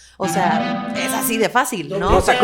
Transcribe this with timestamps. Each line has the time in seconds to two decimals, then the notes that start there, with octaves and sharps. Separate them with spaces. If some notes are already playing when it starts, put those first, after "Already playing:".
0.24 E3 G5
0.33 F3
0.42 G3 F5
0.51 A3
0.59 B3 D5
0.95 C4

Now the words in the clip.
O sea, es así de fácil, ¿no?